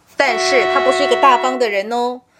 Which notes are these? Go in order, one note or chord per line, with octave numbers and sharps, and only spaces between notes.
F#4 E5